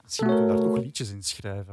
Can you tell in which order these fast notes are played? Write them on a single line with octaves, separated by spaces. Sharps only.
A4 A3 F#4 C#5 A#4